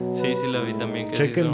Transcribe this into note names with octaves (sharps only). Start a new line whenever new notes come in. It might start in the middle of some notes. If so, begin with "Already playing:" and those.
Already playing: B2 F#3
B4
A2 G#3 E4
D#4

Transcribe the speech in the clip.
Sí, sí la vi también. Que Chequen hizo.